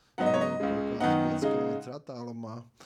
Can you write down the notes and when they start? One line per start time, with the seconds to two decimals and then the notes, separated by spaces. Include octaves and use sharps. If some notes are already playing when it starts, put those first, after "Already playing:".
0.18 G#2 F#3 B3 D#4 F#5
0.26 D#5
0.34 C#5
0.41 D#5
0.60 C#2 C#3 G#3
1.00 F#2 D#3 B3 D#4 F#5
1.42 C#3 G#3 D#4